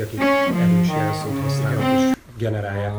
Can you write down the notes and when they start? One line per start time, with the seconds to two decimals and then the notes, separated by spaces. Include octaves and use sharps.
0.19 C#4
0.52 F3
0.93 D#3
1.27 C#3
1.81 C4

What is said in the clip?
akik erős jelszót használnak, Igen. és generálják Aha.